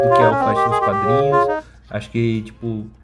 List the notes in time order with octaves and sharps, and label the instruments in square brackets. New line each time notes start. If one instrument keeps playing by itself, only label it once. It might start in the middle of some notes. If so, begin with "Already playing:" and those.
Already playing: [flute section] G4 C#5 F5
[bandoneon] F4
D#4
C#4
[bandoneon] C4 [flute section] A#4 D#5 G5 C6
[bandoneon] G4
G#4
G4
G4
[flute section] G#4 C#5 F5
[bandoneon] F4
D#4